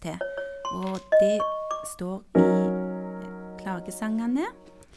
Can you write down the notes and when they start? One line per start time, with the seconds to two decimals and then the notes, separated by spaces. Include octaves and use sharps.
0.21 C#5
0.37 C#5
0.65 C6
1.12 D#5
1.40 C#6
1.71 D6
2.35 F#3 C#4 D#4 A#4